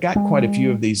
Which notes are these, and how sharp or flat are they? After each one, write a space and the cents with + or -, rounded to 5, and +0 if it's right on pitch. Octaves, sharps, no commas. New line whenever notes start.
G#3 -40